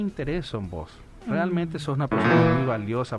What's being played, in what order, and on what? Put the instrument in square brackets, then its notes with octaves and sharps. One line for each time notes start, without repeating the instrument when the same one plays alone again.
[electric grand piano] A2
F#2
A#2
E3